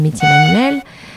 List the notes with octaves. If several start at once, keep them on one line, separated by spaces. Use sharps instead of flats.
F#5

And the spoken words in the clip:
métiers manuels.